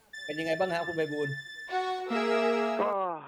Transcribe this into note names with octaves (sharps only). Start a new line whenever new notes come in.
A6
F#4 F#5 C#6
A#3 G#4 A#4 E5 E6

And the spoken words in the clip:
เป็นยังไงบ้างฮะคุณใบบูลย์ก็